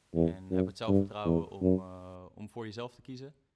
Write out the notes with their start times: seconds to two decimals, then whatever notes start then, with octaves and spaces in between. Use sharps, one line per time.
0.15 E2
0.51 F#2
0.88 G2
1.25 E2
1.62 F#2